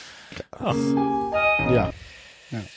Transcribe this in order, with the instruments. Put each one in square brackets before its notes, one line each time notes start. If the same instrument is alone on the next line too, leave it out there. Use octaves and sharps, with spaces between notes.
[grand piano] C#3 A#3
G4 G#5
[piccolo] D#5 [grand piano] G#5 F6
[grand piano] A1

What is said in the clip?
Ja,